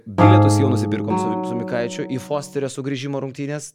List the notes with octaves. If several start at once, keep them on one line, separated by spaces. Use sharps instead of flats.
G#2 G#4 A4 F5
F#3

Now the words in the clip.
bilietus jau nusipirkom su, su Mikaičiu į Fosterio sugrįžimo rungtynės.